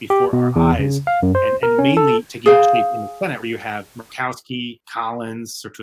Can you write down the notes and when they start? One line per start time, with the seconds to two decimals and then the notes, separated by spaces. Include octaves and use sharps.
0.10 G4
0.33 B2
0.56 E2
0.79 C#3
1.07 F5
1.23 F#2
1.35 C5
1.63 A#4
1.79 C#4
1.97 A4
2.46 G#4 C5 F5